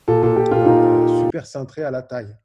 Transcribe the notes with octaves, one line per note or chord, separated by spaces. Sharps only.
A#2 A4
A#2 A4
A#2 G4
A#2 F4
A#2 D#4